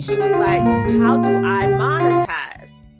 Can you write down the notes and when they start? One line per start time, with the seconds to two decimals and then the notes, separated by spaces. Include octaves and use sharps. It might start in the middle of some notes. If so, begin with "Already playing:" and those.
Already playing: C#3
0.08 G#4
0.20 G4
0.33 F4
0.46 C#3 F4
0.59 A#2
0.66 A#4
0.72 G#2
0.84 A#2 G#4
1.04 F4
1.23 G4
1.61 C3 G4
2.00 F4
2.10 F4